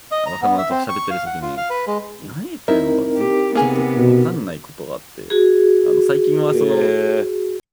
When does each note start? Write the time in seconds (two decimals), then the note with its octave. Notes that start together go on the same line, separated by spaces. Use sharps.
0.11 D#5
0.26 A#5
0.42 B3
0.58 E5
0.70 C4
0.89 C#6
1.11 F5
1.26 F#5
1.42 F4
1.57 F5
1.70 B4
1.87 G#3
2.68 C4 D#4 E4 A#4
3.16 G4
3.55 C3 A#3 B3 G#4
3.98 B2
5.30 F#4 G#4